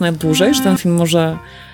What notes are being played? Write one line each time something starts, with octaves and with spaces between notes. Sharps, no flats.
C4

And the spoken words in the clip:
na dłużej, że ten film może,